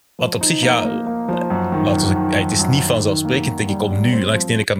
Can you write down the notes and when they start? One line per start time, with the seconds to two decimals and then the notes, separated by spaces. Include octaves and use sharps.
0.19 F3
0.41 D#4
0.63 A#3
0.85 A#3
1.07 A#3
1.29 F3
1.50 F#2
1.72 D#3
1.94 F#2
2.16 D#3
2.38 D#3
2.59 F#2
2.81 D#3
3.03 D#3
3.25 A#3
3.47 D#3
3.69 G3
3.91 G3
4.12 C4
4.34 F3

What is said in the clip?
Want op zich, ja, laten we, ja, het is niet vanzelfsprekend, denk ik, om nu langs de ene kant